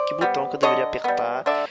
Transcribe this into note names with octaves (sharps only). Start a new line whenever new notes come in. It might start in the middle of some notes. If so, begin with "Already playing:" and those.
Already playing: C5 D5
G3 B3
D3 C#5 D#5
G3 B3
D3 D5 E5